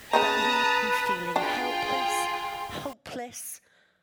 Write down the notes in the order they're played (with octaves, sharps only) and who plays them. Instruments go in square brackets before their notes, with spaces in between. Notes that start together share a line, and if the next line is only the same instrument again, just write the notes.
[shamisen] C#3 C#4 D#4 [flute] B4 [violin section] A5 A#5 D#6
[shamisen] D4 F#4 [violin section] F4 G#4 G5
[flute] C6